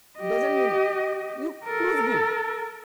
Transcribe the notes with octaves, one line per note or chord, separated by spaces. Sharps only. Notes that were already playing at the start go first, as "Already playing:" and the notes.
G4 D#5
A4 A#4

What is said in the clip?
It doesn't mean that. You please give.